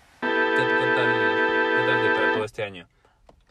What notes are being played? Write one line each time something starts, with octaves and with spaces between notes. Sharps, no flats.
B3 E4 G4 A4